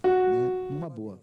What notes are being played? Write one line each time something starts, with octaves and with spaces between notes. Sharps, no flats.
F#4